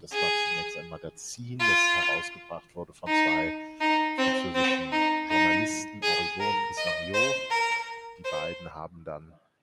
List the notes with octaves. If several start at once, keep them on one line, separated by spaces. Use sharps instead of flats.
G#4
F4
D#4
D#4
C4
C4
D#4
D#4
G#4
A#4
D#5
C5
A#4
C5